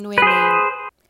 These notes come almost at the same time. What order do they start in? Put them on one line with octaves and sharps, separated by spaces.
B4 G#4 C5